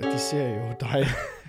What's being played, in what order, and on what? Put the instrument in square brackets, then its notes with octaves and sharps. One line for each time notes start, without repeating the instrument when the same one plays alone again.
[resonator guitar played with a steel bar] C#4 [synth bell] G4 A4 F#5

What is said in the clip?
Og de ser jo dig.